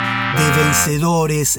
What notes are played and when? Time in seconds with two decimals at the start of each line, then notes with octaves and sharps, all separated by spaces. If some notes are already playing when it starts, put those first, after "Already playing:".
Already playing: A#2 G3 C4
0.32 F2 F3 A#3 A#4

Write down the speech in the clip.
de vencedores